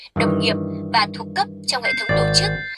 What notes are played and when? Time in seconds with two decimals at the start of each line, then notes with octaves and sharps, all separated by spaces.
0.16 G2 D#3 E3
1.85 G6 C7
2.09 G#1 D5 A6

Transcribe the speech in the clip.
đồng nghiệp và thuộc cấp trong hệ thống tổ chức